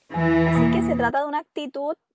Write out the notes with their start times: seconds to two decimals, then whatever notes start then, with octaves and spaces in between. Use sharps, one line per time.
0.14 E2 E3
0.55 B2 A#3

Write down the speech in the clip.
Así que se trata de una actitud